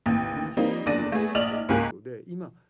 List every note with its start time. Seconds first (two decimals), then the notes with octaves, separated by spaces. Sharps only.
0.06 A1 D#2 C3
0.57 G3 A#3 C4 D#4
0.86 F#1 E2 D4 D5 A#6 D#7
1.12 A3 B3 G#4
1.35 A#1 D5 D#5 F6 F7 F#7
1.69 C#2 G#2 A#3 G4 G#5 F#6